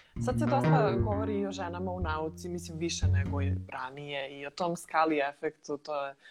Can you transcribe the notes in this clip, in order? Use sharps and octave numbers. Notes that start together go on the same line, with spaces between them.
A#2
A#2
B2
D#3
C#3
A#2
G#2
F#2
F#2
F2
F#2
F#2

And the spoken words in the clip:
Sad se dosta govori i o ženama u nauci, mislim više nego i ranije i o tom skali efektu, to je